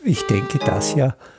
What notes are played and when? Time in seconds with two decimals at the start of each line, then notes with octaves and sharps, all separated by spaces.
0.15 G4 A4 D7
0.61 D#3 G#3 C#5 G#5 B6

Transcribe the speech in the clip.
Ich denke, dass ja